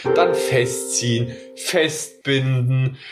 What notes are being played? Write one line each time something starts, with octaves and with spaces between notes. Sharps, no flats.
C4 G4 A4 A#4 C5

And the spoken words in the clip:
Dann festziehen, festbinden.